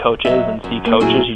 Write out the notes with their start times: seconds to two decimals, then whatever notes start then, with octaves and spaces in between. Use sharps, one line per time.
0.25 F#3 D#5 E5
0.64 F#2
0.85 A#3
1.00 A#2 F#3 A3 E4 G#4